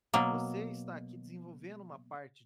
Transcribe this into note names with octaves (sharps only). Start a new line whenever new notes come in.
B2 F#3 A#3